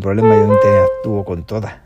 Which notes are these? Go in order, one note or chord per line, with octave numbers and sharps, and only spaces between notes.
A4
C5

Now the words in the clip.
problema, yo interactúo con todas,